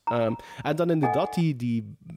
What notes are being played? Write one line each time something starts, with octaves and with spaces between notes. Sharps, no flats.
A#5
A4 D#5 F#5 G#5